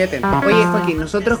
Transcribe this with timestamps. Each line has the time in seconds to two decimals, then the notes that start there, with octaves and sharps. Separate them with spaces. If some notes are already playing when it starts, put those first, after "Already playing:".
0.23 G3
0.33 C#3
0.42 C#4
0.52 F3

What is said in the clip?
atento. Oye, Joaquín, nosotros